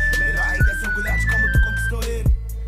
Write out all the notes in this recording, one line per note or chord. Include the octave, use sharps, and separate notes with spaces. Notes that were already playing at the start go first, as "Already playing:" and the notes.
Already playing: A6
F#6
G6
F#6
B6
A6
G6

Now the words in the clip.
melhor ainda é se orgulhar de como tu conquistou ele.